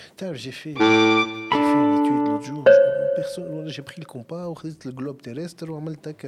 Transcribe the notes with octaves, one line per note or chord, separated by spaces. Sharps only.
A2 D6
D4 A4 B5
C5 C#5